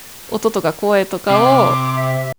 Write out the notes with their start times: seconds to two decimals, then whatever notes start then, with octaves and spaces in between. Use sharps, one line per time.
1.30 C3 D6
1.96 E5